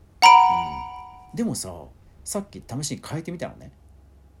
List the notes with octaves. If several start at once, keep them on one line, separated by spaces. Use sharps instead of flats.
F#5 A#5 B5 D7